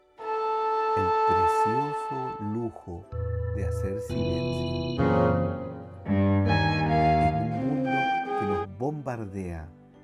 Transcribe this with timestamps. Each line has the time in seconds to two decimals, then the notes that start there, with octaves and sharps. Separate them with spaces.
0.22 A4 A5
3.12 E2 A2 B4
4.10 F1 E3 B3 F4
4.98 F#2 A#2 C#3 E3 F#3 C4
6.06 G2
6.47 D#2 G#5
6.89 F5
7.53 C4
7.88 G5
8.27 G#4